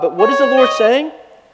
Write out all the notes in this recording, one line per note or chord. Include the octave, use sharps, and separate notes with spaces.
C#5
D#5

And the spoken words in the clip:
But what is the Lord saying?